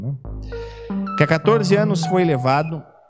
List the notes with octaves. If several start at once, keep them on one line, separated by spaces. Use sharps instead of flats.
G#1
A#4
G3
E6
D3
E3
F#5
D#7